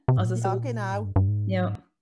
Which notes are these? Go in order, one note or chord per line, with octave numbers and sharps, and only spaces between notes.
C3
G#2
A#2
G#2
G2
G2
G#2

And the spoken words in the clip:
Also so, ja, genau. Ja.